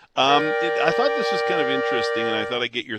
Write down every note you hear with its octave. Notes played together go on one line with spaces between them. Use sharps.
A#4 D5 G5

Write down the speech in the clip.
Um, it, I thought this was kind of interesting, and I thought I'd get your